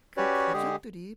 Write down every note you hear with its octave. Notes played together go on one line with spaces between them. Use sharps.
C#4 F#4 G4 B4 C#5 D5
D3 G#3 G4 G#4